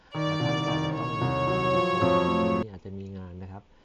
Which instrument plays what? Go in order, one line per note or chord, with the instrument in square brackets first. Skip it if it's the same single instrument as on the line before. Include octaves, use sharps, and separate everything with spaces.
[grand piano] D#3 [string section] D5
[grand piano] C2
D#3
[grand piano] D#3 [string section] C#5
[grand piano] C2
F#3
F3
F2
A3